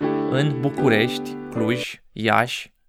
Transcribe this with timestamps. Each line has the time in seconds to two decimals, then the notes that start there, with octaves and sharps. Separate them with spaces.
0.01 D3 A3 E4 G4
0.78 D3 B3 G4
1.55 A3 D4 B4